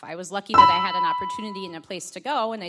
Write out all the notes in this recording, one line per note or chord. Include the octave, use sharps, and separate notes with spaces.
B5 E6